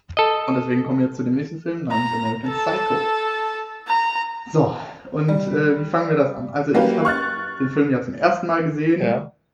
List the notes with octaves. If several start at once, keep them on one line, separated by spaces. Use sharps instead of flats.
A4 D#5
A#5
A4 A5
A#5
G3
F#3 A#3 C#4 G4 B4
C#6 F6 F#6 A6